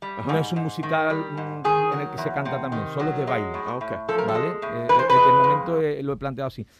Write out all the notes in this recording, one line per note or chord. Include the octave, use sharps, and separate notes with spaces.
G3
G#2
G#2
D#3
G3
G#2
D#3 G#4
F#3
E2
C3
D#3
F#3
G#3
A2
A2
F3 A4
A#4
A4
G#3
A2
E3 B4
C5
B4
G#3
F2